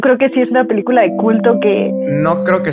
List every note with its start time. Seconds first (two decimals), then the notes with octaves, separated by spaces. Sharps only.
0.08 B3
0.28 E4 B4
0.48 B3
0.67 B3
0.86 E4
0.92 F5
0.98 E5
1.05 G3 D5
1.24 G3
1.43 C4 D5
1.63 G3
1.83 C4 C5
2.01 G3
2.21 G3
2.41 G3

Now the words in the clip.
creo que sí es una película de culto que... No creo que